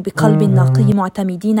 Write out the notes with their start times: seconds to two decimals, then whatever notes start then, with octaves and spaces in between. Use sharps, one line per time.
0.17 D#3
0.50 C3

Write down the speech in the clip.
بقلب نقي معتمدين